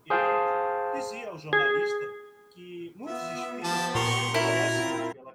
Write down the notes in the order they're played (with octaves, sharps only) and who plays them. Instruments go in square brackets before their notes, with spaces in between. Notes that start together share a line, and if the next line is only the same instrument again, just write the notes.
[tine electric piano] G#4 C5 F5 G5 A5
[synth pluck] G#4
[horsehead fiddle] B3 F4 [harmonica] E5
[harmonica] F3 A5 [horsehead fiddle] B3 G4
[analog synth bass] A#2 [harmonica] A#4 C6 C#6
[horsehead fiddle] C#4 F#4 [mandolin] E4 [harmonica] A#4
[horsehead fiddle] C4 F4